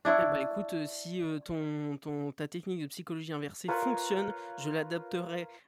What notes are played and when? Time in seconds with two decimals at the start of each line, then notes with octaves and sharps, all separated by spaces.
0.05 D4 E4 C#5
3.68 F4 A#4 B4 C#5